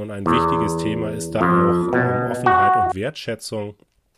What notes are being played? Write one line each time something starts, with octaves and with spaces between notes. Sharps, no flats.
E2
F2
B2
F#4